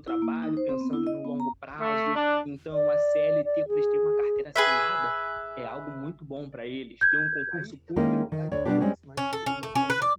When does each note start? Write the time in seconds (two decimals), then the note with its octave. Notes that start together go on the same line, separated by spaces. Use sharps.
0.08 E4
0.22 A#3
0.42 D#4
0.57 C5
0.69 C4
0.81 B3
0.93 E4
1.07 D#5
1.25 B3
1.40 A#5
1.80 A3
2.15 D4
2.73 D5
3.45 D5
3.68 G#4
4.56 G#4 B4 E5
7.01 G6 G#6
7.96 D#3 G#3 A#3 C#4 D#4 E4
8.32 D#3
8.51 D2 C#5 D5
8.65 B2 G3 G#3 B3 D4 G4
8.81 G3 G#3 C4 C#4
9.17 C#4
9.33 A4
9.46 C#4
9.63 A3
9.75 C#4
9.90 B4
10.02 D5